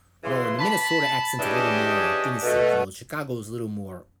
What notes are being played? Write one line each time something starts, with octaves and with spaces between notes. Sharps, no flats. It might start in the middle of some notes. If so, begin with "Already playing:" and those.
C#3 E3 C6
A5 B5
E3 C#4 D4 G4 G#4 D#5
B2 A3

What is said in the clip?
No, the Minnesota accent's a little more uh, innocent. You know, Chicago's a little more